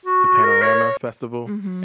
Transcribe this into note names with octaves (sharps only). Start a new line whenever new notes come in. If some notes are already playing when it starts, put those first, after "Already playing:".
F#4
F#4
A#4
C#5